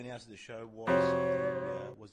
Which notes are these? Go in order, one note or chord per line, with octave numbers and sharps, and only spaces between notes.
F2 C3 F#3 C#5